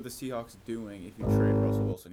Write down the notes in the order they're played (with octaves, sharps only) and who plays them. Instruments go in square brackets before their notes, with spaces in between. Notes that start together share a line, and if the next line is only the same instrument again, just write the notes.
[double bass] G#1